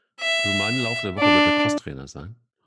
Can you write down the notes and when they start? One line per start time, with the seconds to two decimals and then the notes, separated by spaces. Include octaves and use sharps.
0.21 E5
1.19 D4